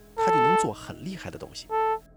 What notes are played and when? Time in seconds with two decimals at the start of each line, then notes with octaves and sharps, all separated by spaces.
0.19 A4
1.71 A4